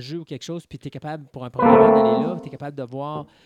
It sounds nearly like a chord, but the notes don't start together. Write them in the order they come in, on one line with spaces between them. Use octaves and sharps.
B4 A#3 A4 C4 A3